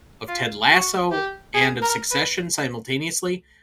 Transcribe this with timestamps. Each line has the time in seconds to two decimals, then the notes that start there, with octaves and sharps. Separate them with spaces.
0.28 F4
0.70 F#4
1.12 G4
1.54 G#4
1.82 A#4
2.11 B4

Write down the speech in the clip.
of Ted Lasso, and of Succession simultaneously.